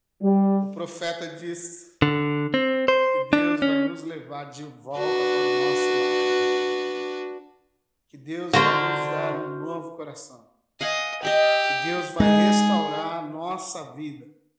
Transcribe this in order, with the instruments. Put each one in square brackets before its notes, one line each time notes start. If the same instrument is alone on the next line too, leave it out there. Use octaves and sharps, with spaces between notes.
[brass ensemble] G3
[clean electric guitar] D3
C4
C5
D4
C#4
[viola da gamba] D4 F#4 B4
[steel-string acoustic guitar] D3 D4 [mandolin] F#4 A#4 C5
[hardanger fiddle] D#5 [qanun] F5 F#5 G#5
[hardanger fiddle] G4 [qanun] D#5 E5 B5
[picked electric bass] G#3 [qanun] D#4 [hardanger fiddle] G#4